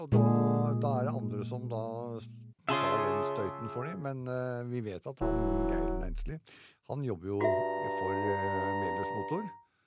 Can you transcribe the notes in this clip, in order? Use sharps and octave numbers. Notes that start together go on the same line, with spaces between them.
A#2 G#3 G#4
C#3 F4 G#4 C#5 E5 A5 C6
D1 E3 F#3
G2 F#4 E5 A#5